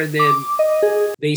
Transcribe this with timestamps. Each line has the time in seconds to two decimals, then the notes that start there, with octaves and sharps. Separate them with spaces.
0.19 D6
0.59 D#5
0.83 G#4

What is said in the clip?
and then they